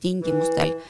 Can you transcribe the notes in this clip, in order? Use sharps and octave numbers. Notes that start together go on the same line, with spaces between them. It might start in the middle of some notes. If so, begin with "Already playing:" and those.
E3